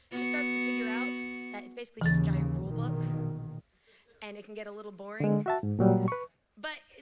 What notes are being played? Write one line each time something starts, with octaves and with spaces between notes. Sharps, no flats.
B3 F#4
D#2 C#3 E3 A6
A#1 B2 D#3
D3 G#3
F#4 E5 A5
G#2
A#2 F#3 G3
B4 C#6